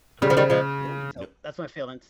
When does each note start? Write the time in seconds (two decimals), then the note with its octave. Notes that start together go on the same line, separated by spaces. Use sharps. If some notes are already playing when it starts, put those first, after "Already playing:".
0.22 C#3 G3
0.30 F3
0.37 D#3 G3
0.50 F3 G#3